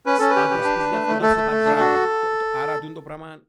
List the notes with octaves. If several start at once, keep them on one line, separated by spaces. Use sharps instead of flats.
C#4 B4
C#4 A4
B4
G4
G4
D4
D4
A3
A3
A3 A4
A3
A3
D4
F#4